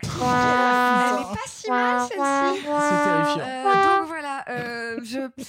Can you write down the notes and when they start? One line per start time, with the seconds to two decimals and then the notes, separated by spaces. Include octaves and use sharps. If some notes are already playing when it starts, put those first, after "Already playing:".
0.22 B3
1.69 B3
2.18 C#4
2.66 D4
3.65 G4